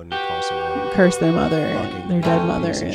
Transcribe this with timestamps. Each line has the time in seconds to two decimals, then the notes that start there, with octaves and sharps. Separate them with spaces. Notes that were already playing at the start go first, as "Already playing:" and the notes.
0.12 F#4 G4 B4
2.23 G#2 E3 A3 C4 C#4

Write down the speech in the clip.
and call someone curse their mother fucking and their yeah, dead mother and